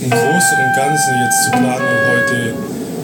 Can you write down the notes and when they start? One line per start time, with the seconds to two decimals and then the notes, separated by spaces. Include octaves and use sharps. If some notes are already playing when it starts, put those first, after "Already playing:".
0.12 A#3 G5
1.53 B3
1.79 C#5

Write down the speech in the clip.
Großen und Ganzen jetzt zu planen, heute